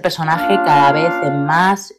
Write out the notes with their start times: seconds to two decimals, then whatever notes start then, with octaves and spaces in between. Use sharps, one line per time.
0.25 A#3 C#4 D4 F4 F5